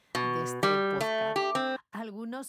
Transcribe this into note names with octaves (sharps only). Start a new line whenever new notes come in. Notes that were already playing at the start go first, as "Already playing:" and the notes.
B2
G3
A3
G4
C4